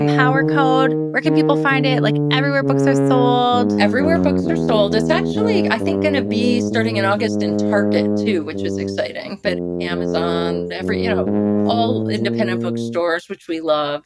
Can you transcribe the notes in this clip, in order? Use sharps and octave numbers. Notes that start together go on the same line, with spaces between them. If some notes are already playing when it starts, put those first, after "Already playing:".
Already playing: D3
D#3
D#3
D3
C#3
G#2
F#2
E2
E2
G#2
G2
G#2
A2
G#2
G2
F2
F2
F#2
G#2
A2
A#2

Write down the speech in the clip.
The Power Code, where can people find it? Like everywhere books are sold. Everywhere books are sold. It's actually, I think, going to be starting in August in Target too, which is exciting. But Amazon, every, you know, all independent bookstores, which we love.